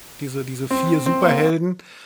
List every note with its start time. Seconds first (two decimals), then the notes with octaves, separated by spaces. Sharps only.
0.70 C4
1.06 C4
1.25 A#3